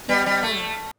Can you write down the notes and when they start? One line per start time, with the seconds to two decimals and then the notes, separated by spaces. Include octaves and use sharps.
0.09 G3
0.26 G3
0.43 A3